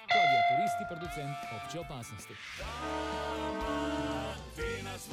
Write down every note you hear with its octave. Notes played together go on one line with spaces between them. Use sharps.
E5 F5
A3 D#4
D4
A#4